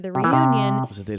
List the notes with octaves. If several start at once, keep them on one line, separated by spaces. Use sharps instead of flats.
C3
E3
C3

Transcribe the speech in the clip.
the reunion, was that they'd